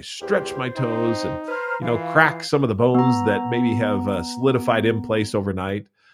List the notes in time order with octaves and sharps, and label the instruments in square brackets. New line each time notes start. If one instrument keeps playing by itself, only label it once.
[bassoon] E2 [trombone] G4 [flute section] C5
[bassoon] C4 [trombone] D#4
[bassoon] B4 [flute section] C5 A#5 F6
[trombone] E3 [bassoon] F4 [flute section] F5
[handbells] B3 A#5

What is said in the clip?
stretch my toes, and you know, crack some of the bones that maybe have uh, solidified in place overnight.